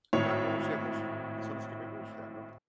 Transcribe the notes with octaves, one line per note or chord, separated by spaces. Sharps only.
G#1 A2 C#5